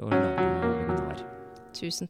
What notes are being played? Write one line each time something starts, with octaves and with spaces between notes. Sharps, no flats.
F#3 C#4
F#3
A#3
F#3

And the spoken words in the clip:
å lage webinar. Tusen